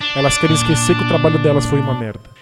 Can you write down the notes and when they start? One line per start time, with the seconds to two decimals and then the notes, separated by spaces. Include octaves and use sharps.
0.01 D4
0.49 A#2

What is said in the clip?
elas querem esquecer que o trabalho delas foi uma merda.